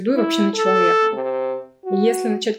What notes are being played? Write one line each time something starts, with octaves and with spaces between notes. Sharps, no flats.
E4
A4
C3
F#4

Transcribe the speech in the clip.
среду и вообще на человека. И если начать